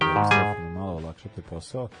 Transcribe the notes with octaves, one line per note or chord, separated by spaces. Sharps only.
D#3 G4 G5
G#2
G3 G#4 G#5